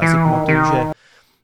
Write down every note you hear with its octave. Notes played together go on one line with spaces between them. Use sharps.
E3
D#3
D#3